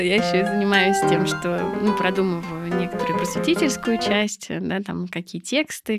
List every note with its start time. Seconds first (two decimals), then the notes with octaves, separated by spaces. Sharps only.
0.18 F3 F5
0.46 G#5
0.74 G4
1.02 D#3 G3 C5
1.31 F5
1.58 G3 G#5
1.73 G#3
1.86 G3 B3 B4
2.15 C4
2.43 C4
2.71 G3 B3 F4
2.93 F3 G#3
2.99 B4
3.14 F3 G#3
3.27 C4
3.35 F3 G#3
3.56 F3 G#3 F5
3.85 F4
3.99 B3
4.06 G#3